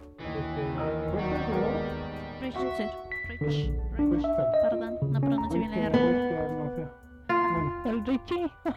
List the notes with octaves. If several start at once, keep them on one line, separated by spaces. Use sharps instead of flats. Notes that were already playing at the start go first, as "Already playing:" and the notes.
D#2 D#3 E3
A#4 D#5 E6
F#3 G3
G#3 B3 A#4
F#4 E5 C#6
B6
D3
A#1
D4
E5
D#5
F4
C#3
C#4
A#5
B3
F4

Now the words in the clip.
este, Richter se llamó, Richter, Rich, Rich. Richter, Perdón, no pronuncio bien la Richter, R. Richter, no sé. Bueno, El Richie.